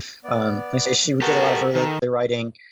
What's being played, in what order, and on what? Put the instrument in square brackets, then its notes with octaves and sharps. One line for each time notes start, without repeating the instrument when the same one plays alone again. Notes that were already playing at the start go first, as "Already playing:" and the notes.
[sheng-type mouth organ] B3 D5
[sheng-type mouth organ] B3 F#4 A#4 [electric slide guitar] G4 A4
[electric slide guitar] D#3 [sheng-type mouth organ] A4